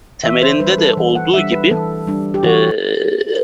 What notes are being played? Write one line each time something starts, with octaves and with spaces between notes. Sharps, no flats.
E3 E5
C5
G3 D4 B4
B4
A4
E3
F#5
G3 D4 E5
B4
E3 A4
G3 D4
G4
E3 F#4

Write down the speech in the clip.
temelinde de olduğu gibi e,